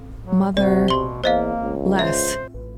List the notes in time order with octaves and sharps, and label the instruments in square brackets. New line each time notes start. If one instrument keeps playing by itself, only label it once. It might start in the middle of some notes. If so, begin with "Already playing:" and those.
[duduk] F#3
[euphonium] C3 [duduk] F#4 [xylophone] D5
[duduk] B2 [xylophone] C6 G7
[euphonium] E2 [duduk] A#3 [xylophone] C5 D#5 F5
[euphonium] C#2
[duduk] C5 [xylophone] E5